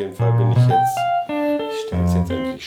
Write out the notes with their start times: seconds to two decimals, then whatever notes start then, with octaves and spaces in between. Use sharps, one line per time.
0.19 A#2
0.56 B2
0.71 G5
0.97 F5
1.29 D4
1.59 A4
1.92 F2
2.30 C4